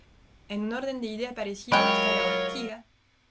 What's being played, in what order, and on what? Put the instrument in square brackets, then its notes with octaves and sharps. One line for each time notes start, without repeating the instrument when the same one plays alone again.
[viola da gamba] F#3 F4 A#4 [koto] G#3 G5 [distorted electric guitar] C#5 [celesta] B5 D7